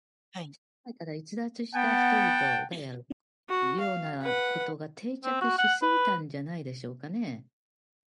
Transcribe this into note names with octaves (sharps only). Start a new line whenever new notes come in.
B3 F#5 G5 A5
F#4
F5
B4 F#5
C4
F#4
F#5
B4